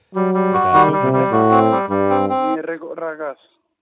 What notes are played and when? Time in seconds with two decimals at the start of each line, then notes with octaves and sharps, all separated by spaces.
0.15 F#3 G3
0.34 G3
0.54 F#4
0.73 D#3 G3
0.92 G3
1.02 C3
1.13 G3
1.32 A2 F#4
1.51 C4
1.71 G3
1.90 G2 G3
2.10 C4
2.29 C4